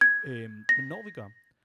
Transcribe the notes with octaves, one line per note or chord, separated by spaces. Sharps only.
G#6
A#6